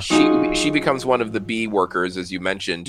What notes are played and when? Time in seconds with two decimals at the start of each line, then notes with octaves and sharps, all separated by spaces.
0.10 F#3 D#4 F4 G#4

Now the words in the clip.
She she becomes one of the bee workers, as you mentioned.